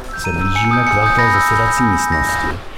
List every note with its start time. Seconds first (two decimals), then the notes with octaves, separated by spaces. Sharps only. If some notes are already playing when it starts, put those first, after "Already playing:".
0.09 E6 G6
0.24 A#5 D#7
0.40 E6 G6
0.55 G#5 C#7
0.71 D#6 G6
0.87 G#5 C#7
1.03 D#6 G6
1.18 B5 A#6
1.34 E6 G6
1.50 B5
1.65 E6 G6
1.81 G#5
1.96 D#6 G6
2.12 G#5 A#6
2.27 D#6 G6